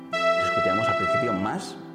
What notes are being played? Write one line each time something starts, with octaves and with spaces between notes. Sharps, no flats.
E5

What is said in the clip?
Discutíamos al principio más,